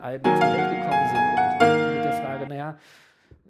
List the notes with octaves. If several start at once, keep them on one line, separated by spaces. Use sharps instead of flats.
D#3 F#3 A#3 G#5
F5
F#5
G#5
G#5
F#5
D#3 A#3 F5